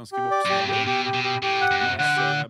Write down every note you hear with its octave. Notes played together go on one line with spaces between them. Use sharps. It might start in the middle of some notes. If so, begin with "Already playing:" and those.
G4
D5
F#2 G4
G2
G4
A2
B2 G4
G4
B2
G4
A2 G4
F#5
F#2
F#5
D3 F#5
G4